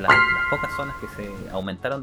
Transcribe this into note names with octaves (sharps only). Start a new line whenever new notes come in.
C6 F6 B6 C7